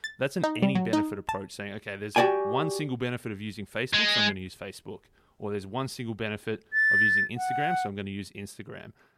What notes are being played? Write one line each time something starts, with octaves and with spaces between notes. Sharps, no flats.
A6
D#4
G3
F#3
D#4
A5
F#4 G4 D5 G5 G#5
G#3
A6
F#5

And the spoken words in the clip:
That's an any benefit approach, saying okay, there's one single benefit of using Facebook, so I'm going to use Facebook, or there's one single benefit of using Instagram, so I'm going to use Instagram.